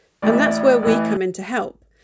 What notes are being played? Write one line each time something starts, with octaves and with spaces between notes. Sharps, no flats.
A1 A2 E3 D5
E5
D5
A1 A2 E3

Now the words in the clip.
And that's where we come in to help.